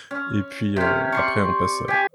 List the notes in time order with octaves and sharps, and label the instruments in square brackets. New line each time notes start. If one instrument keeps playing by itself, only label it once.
[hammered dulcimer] C#4
C3 C#4
D5 C6 C#6
G4 G#5